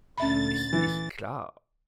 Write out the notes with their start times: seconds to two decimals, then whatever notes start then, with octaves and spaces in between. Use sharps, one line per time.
0.18 D2 A#2 C#4 E5 B5 A6
0.73 E3